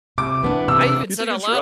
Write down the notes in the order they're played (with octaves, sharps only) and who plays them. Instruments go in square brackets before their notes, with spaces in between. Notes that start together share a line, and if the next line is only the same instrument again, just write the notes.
[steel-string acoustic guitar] C3 [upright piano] D6
[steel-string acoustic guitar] E3 B3 D4
[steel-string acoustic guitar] C3 [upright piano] E6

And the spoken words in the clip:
I even You said out loud.